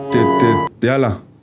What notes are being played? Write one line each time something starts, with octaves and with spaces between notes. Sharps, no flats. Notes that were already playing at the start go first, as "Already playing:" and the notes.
Already playing: C#3
F#2 B5
D3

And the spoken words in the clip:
יאללה.